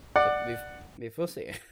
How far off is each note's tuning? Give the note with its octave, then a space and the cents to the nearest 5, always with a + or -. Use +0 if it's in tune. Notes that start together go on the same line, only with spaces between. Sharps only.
D5 +20 F#5 +0